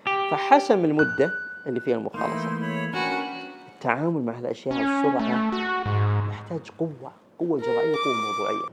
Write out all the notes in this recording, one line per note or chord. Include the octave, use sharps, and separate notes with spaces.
G4
F#6
E3 A3 A#3 D#4 E4 C6
C#5 B5
C#4 D4 F#4 A#4 B4 G5 G#5
C#4
A3
F#4
G#2
A#4
D6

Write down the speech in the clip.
فحسم المدة اللي فيها المخالصة. التعامل مع الأشياء والسرعة يحتاج قوة قوة إجرائية وقوة موضوعية.